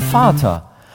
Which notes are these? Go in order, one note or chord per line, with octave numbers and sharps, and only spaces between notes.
C3
C#3
D3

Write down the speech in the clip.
Vater.